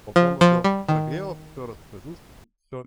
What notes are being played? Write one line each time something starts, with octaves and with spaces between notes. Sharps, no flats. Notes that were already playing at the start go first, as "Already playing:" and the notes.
F3
F3
G3
D#3